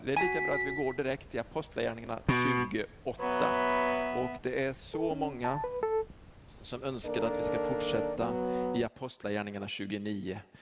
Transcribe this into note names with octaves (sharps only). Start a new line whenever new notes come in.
F#4 G#5 B6
B2
F#3 B3 B4 E5
A4
C#4
A5
B4
A4
D#3 A#3 D4 A4 A#4 D5
F#3 B3